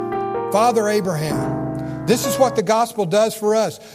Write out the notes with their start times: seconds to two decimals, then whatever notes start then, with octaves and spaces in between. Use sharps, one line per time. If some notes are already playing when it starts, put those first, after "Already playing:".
Already playing: A#2 G#3 D#4 F4 G4
0.12 G4
0.34 A#4
1.30 C#2 C3 D#3
2.24 C#5